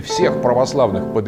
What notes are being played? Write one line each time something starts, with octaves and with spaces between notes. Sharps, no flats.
A4
E1 D2 C3 A3 C5
C3 A3